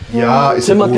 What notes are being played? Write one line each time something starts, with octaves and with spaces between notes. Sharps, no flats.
A#3
F#4